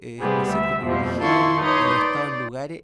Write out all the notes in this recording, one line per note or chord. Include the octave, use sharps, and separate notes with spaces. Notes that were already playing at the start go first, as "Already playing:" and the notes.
C3 G3 B3 G#4
D2 E5
F2 B2 F3 G3
D#3 E4 F4 A5 C6 C#6
D#4 B4 C#5 D#5 C6 D6
D5